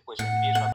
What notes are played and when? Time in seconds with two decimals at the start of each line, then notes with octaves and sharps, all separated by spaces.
0.19 A2 F#5
0.55 F#5